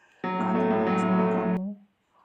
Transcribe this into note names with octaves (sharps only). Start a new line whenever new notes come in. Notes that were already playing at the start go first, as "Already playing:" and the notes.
F#3
A2
A3
A2
F#3
A2
A3
A2